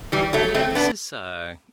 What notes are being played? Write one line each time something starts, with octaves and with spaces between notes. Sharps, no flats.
E3 G3
F#3 A3
A3 C4
B3 D4